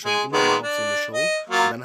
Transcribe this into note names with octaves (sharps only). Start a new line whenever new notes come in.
G#3 G#5
D#3 G#3 B3
D4
D#5
F#3 A#3 F4